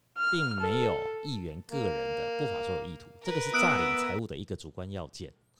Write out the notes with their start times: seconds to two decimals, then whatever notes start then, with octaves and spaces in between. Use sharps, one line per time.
0.19 F6
0.61 A4
1.71 A#3
3.23 A#4 B4
3.53 B3 E5 D#6 F#6 D7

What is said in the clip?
并没有议员个人的不法所有意图，这个是诈领财物的一个主观要件。